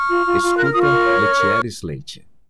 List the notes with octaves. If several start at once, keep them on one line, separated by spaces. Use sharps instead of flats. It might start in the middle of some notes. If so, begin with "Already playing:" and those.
Already playing: C#6 F6
F4
F4
F4
A#4 F#6
F6
F4 D#6
C#6 F6
A#4
C#5
C#5
A#4